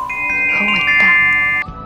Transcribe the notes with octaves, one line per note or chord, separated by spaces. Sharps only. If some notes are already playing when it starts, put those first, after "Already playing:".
Already playing: C6
C7 D#7
G6 C7 D#7
D7 F7
C6 D7 F7
A6 C7
C6